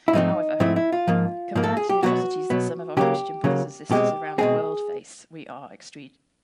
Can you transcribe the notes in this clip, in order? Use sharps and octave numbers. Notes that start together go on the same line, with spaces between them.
E4
G#2 F3 A3 C4 D#4
G#2 F3 A3 C4 E4
E4
F4
G#2 F3 A#3
G#2 F3 A#3
A4
G#4
G4
B2 F#3 B3 F#4
B2 F#3 B3
C#3 F#3 A#3 G4
C#3 F#3 A#3
B2 G#3 C4 G4
B2 G#3 C4 G#4